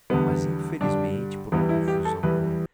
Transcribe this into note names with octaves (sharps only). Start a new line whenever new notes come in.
E2 D3 G3 B3
G2 D3 G3 D4
E2 E3 G3 B3
E4
G4
A4
E2 E3 G3 B4